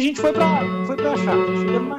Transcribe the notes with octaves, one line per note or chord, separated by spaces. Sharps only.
A3
A3
F#3
E3
F#3
A3
F#3
F#3
F#3
A3